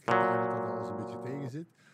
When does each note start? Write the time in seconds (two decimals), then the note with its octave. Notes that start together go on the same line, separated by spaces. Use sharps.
0.08 A#2 F#3